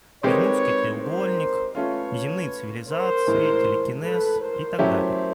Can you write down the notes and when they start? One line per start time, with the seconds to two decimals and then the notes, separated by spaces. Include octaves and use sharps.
0.23 D#3 G#3 C4 D#4 G4 B4 C#5
0.99 A#4 C5
1.75 A3 C#4 F4 B4 C#5
2.88 A#4 C5
3.27 A2 E3 G#3
4.03 A4 B4
4.40 A#4 C5
4.78 F#3 A3 C#4 E4 G4 A#4 C5